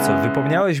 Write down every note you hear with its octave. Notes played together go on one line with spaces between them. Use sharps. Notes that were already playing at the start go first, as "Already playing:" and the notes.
Already playing: C#3 G#3 B3 E4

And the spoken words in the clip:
co, wypomniałeś